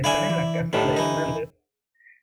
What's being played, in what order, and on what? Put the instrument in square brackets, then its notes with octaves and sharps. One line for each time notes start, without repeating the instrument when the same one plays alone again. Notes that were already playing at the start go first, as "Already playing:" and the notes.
[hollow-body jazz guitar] D3 F5 G#5 [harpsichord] E4 D5 E5
[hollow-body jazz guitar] E3
[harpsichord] A2 D#3 [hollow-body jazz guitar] D3 G4 A5
[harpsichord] E3 D#4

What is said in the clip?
estar en la casa de Hernández,